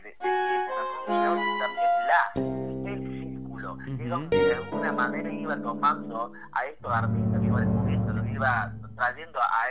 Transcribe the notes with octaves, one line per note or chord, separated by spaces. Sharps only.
F#4 G#5
C5
G#3 F4
B5
F5
C2 C3
G1 F#2 A#4
D3 G#3 A3 D4 E4 B4
F#1 C2 A2